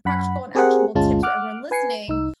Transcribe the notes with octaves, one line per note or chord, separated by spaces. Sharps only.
F#2 F#5 B5
C4 G4 G#4 A#4 C5 F#5
G1 D2 G#3 C#4 F4 A5
F#5 D6 F6 F#6
B4 G#5 C7 C#7
C2 D#4 E6